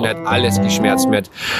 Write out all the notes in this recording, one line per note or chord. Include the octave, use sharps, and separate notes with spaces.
E3
G2
E3
C4